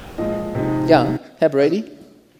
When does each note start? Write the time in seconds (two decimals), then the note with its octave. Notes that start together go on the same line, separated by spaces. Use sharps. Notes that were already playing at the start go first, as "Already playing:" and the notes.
0.18 A#2 F3 G#3 D#5
0.55 C3 F3 G#3 D#4